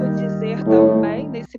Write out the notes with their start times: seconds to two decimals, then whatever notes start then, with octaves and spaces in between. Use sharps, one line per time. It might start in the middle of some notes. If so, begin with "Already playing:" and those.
Already playing: D#3 G3 A#3 D#4
0.65 A2 A3